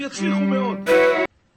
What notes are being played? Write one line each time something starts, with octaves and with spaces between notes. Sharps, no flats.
G3
E4 F#4 B4 C#5